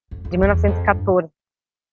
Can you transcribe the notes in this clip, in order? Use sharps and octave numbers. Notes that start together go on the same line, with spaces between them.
F2
F2
E2
F2
E2
F2
G2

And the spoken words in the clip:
de 1914.